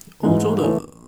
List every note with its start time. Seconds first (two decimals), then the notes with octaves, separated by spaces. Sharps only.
0.23 G#2 E3 G#3
0.63 C#3 E3 A3 C#4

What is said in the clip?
欧洲的